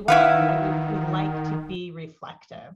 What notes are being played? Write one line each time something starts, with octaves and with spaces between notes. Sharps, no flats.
D#3 E4 B4 F5 F#5